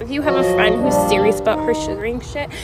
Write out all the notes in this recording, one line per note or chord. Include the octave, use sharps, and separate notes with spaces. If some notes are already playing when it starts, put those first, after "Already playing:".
F3 F#3 F#4 D#5
A#2 F3 G3 D4
D#4